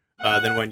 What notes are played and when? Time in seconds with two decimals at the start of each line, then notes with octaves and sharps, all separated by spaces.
0.19 F#5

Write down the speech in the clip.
uh, than when